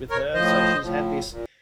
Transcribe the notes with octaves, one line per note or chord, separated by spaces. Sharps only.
A#4 C#5
A2 F3 C5 D#5
A2 F3
A#2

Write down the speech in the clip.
with her. So she's had this,